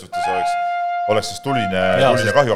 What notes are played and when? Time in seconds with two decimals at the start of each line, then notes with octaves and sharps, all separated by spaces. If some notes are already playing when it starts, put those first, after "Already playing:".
0.13 F5
0.24 G#5
0.34 F5
1.47 F5
1.81 F5
1.89 D#5
1.97 C5
2.05 D#5
2.14 C5